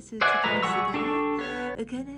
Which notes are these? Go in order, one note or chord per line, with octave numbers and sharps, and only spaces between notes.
C5 D5 E5 F#5 G#5
F3 G#3 A3 B4 A#5
G3 G#4 F#5 C#6 E6
D4 G4 A4 C#6
B3 C#5